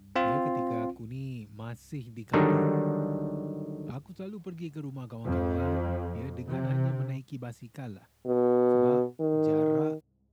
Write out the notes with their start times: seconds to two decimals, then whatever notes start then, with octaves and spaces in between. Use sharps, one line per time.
0.16 C4 F4
2.33 D3 D#3 F#3 G3 D4 D#4
5.26 F2
6.47 C3
8.27 B2
9.21 D#3